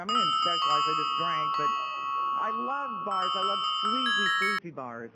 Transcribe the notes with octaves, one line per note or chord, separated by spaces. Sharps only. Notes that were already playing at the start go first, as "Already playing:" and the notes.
D#6
E6
E6
D#6
C#6
D#6
C#6
E6
D#6
E6
D#6
E6
G#6
A#6
C#7